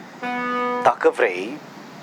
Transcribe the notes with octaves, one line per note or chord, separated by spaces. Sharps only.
B3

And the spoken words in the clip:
dacă vrei,